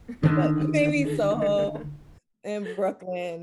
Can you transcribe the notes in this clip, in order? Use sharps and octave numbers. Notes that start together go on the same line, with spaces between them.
D3 D#3